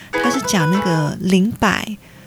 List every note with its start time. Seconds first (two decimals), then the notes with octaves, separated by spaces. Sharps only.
0.13 B3 E4 G#4 B4
0.24 C#5
0.34 A4
0.44 B4
0.60 B4
0.75 A3 D4 G#4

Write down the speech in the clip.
它是讲那个灵摆，